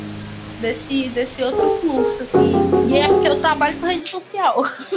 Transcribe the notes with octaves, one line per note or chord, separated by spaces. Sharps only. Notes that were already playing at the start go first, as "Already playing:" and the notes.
Already playing: G#2 D#3 G#3
G#4
G4 A4
G#4 A#4
F#2 C#3 F3 G#3 B3 F#4 G#4
F4 G4
F#4 G#4
F4 G4
G4
F#4 G#4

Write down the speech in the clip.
desse, desse outro fluxo, assim. E é porque eu trabalho com rede social.